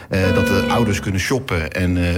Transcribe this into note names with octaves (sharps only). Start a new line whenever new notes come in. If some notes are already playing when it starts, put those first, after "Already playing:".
C#2 A#3 B4 C5